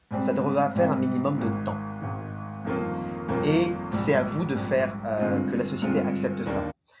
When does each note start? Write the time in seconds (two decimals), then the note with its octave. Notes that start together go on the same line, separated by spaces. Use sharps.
0.11 G#2 G3 C4 G4
0.75 G#2 G3 C4 G4
1.38 G#1 G#2 D#3
2.01 G#1 G#2 D#3
2.65 G1 F2 D#3 A#3 F4
3.28 G1 F2 D#3 A#3 F4
3.92 A#1 G#2 G3
4.55 A#1 G#2 G3
5.18 G2 D3 G#3 C4 F4
5.82 G2 D3 G#3 C4 F4
6.46 D#2 D#3 A#3 D4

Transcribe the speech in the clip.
ça devra faire un minimum de temps. Et c'est à vous de faire euh, que la société accepte ça.